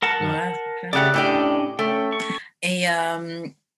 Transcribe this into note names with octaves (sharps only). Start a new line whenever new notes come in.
A#4 F#5 A5
C#3 A3 G4 D5 F#5
A2 C#4 D4 G4 D5 D#5
A3 C#4 G5
C#6